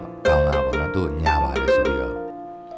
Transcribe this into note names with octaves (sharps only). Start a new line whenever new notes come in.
C5
C5
A#4
A5
A#4
C5
A#4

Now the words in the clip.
ကောင်းလာပေါ့နော်သူ့ညာပါတယ်ဆိုပြီးတော့